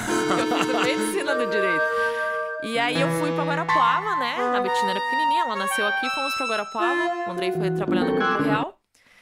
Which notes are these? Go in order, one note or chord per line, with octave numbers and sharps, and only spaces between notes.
D#4 F4 A4
A#4 D#5 D6 G6
E3
A5 C6 C#6 A6 B6
B3
A#5
C#5
G5
E6
F4
F#4
E3 F#4
G3 B3 D4 F4
C4 A4 A#4 G5 C#6
G#5 C6 D6 E6 F#6 G#6
D3 C#4 D4 A#4